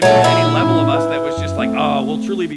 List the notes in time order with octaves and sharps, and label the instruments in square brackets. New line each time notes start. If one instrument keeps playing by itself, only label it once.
[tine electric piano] A#2 G#3 G#4 [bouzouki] F#3 A3
[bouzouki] E4
[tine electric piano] A2 C#4 D#4
B4 G#5
F#2
A3 C4